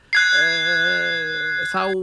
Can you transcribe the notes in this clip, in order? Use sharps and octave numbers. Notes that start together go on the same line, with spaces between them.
F#6 G#6 C7